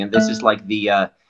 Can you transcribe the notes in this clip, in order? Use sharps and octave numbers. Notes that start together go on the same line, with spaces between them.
A3 E5 F#6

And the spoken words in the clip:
And this is like the uh,